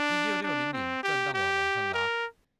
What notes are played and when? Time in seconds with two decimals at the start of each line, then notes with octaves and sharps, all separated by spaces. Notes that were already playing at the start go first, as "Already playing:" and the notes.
Already playing: D4
0.43 D4
0.73 C4
1.03 G4
1.34 G4
1.94 A#4